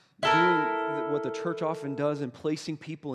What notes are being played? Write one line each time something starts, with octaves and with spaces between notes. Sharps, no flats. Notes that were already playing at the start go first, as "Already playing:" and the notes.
E4 A4 A#4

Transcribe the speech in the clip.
doing what the church often does in placing people